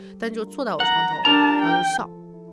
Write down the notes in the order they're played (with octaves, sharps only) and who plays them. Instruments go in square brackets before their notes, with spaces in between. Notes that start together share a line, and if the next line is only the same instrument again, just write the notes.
[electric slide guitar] F#5 [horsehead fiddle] A#5
[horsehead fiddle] D4 A5 [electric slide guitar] G4 A#4 A#5
[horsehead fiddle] G5